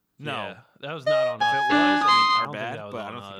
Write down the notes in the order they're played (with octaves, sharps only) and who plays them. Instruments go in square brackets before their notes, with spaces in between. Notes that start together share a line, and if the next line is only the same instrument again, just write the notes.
[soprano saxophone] D#5
G#5
[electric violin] D4
C6 D#6